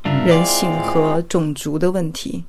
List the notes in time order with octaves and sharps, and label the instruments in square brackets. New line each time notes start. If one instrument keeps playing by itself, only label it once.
[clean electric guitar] G2 D4 F4 [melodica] A#4 E5
[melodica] G#3 C4 [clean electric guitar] E4 F4 D5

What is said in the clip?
人性和种族的问题。